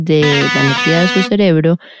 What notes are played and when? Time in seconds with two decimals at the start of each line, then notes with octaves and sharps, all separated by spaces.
0.23 B3
0.32 A#3
0.41 B3
0.68 A#3
0.78 B3